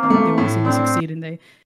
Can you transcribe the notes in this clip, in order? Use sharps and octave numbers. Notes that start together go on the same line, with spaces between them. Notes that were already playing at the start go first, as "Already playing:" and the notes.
Already playing: A#3 C4
A3
A2
C4 D4